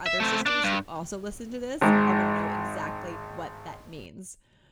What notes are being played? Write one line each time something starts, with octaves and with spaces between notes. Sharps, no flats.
E5
A3 C4
D4 D5
G2
G#1 G#2